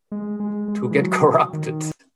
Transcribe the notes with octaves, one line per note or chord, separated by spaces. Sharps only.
G#3
G#3
G#3
E3
F#3
D#3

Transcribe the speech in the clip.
to get corrupted,